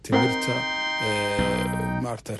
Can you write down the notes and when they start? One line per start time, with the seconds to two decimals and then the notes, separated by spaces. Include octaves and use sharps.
0.12 C4 D#4 A#4 F#5 G5 C6
1.38 B1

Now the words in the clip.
timirta maarata